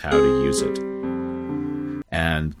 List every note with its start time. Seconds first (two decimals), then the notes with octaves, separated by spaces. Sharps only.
0.12 C4 G#4
0.58 G3
1.03 F2
1.49 D3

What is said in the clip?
how to use it. And